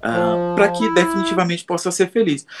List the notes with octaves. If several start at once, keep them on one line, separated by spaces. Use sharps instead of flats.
F3
E4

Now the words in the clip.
ah, para que definitivamente possa ser feliz.